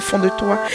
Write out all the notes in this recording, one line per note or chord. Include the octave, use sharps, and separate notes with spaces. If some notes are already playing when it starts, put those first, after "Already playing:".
Already playing: G4
A3
A3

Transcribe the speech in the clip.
fond de toi